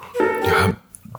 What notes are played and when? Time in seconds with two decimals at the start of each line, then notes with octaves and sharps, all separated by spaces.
0.14 B4
0.20 A4 A#4
0.42 G4 A#4
0.51 A4